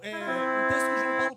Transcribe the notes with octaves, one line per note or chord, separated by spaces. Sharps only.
E4
F4
C4 E4